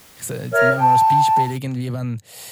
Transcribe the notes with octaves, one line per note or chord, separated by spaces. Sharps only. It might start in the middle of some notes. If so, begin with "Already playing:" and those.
A#4 C#5 E5 F6
G5 A5